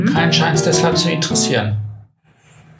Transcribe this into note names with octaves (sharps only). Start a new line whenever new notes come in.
A#2 F4 G4
A#2 F4 G4
E4 F#4
B2 D#4 F4
B2 A3 B3